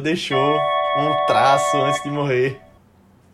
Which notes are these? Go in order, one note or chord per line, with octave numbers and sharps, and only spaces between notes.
D5 E5 F#5 C#6